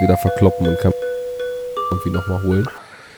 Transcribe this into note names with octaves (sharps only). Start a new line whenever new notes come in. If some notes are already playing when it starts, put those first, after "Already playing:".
Already playing: F5
B4
B4
B4
B4
G#4 D6
G#4 F6
G#4 F#6